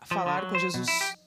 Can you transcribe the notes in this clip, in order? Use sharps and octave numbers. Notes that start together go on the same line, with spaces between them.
F3
D3
F#3
C5
B2
E4
G4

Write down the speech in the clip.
falar com Jesus